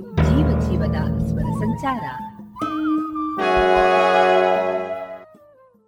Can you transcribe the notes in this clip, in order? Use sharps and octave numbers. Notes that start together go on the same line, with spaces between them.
D#1 A1 D#2
D#4
F#2 F#4 G#4 E5 G#5